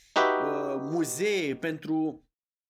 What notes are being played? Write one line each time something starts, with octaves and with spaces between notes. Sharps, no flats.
D#4 F#4 G4 B4 E5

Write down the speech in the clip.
uh, muzee, pentru